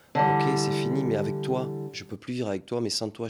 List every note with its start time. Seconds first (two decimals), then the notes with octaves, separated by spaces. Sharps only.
0.15 D3 E3 G3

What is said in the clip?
ok, c'est fini, mais avec toi, je peux plus vivre avec toi, mais sans toi,